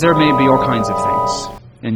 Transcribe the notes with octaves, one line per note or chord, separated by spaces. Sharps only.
F#2 C#3 G3 B5 D#6